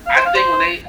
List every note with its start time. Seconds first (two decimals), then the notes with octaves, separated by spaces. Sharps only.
0.06 F5
0.16 C5
0.26 F5
0.35 C5